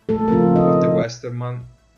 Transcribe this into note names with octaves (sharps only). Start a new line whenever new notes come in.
A3 A4
C#3 F3 A3 A#3 C4 F4 A#4
D#4 D#5